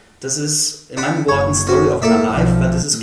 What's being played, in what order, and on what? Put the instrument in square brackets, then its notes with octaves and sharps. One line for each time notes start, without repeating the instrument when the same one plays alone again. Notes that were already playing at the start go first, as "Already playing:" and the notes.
[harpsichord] D4 F#5 B5
[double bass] F#1 [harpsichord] C#5
[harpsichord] C#4 F#4
[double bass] A#3 [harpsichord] A4 D5 E5
[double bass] B1 F3